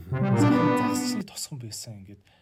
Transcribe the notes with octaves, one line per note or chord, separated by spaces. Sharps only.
C3
G3
A#2
D4
B3